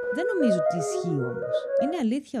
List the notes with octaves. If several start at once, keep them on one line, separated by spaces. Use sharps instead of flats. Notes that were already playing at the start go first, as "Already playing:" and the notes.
Already playing: B4
D#5
D#5
F5
G#4
F#4
F#4
A#4
B4
D#5
B4
C#5
F5